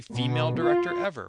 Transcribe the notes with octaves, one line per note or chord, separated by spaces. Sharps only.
B2
F4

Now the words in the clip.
female director ever.